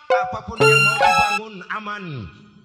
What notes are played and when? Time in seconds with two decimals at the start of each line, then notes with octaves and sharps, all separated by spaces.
0.10 C5 F#5
0.60 C#3 A4 E6 F6
1.01 C#5 F#5 G#5 A5 E6